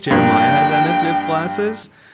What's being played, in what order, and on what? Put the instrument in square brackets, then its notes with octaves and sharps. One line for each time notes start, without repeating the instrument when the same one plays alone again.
[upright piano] G2 F3 A#3 [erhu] G5